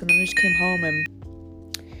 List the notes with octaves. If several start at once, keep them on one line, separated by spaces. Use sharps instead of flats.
D#7
A#6